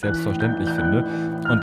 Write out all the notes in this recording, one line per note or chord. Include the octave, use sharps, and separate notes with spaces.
E3 F#6
A2
G6
E3
G6
A2 F#6
E3
A2
F6